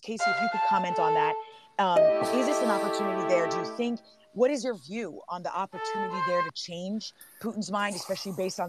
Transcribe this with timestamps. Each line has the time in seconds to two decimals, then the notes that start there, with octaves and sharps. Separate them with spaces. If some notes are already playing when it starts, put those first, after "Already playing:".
0.20 F5
0.53 A5
0.90 A4
1.96 A3 E4 G4 D#5
5.75 A4
6.11 C5